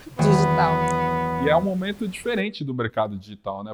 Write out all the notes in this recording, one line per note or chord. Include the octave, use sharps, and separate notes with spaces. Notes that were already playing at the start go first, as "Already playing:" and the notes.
E2 D#3 F#3 A#3 B3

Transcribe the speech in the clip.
digital. E é um momento diferente do mercado digital, né?